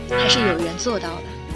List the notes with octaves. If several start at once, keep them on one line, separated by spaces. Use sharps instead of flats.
B2 G3 B3 B4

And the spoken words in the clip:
还是有人做到的，